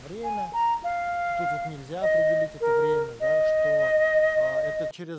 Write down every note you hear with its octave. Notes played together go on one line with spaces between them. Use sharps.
G#5
A#5
F5
D#5
A#4
D#5